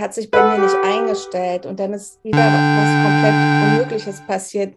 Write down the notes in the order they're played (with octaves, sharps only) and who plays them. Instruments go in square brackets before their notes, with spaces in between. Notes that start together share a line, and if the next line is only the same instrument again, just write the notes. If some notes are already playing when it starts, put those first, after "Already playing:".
[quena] A4 [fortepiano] B4 F#5
[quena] G4
[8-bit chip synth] D3 G5